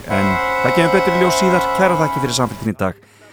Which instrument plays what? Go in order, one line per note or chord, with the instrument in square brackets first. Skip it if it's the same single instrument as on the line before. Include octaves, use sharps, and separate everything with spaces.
[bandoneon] C#4 B5 [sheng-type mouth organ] C5 E5 F#5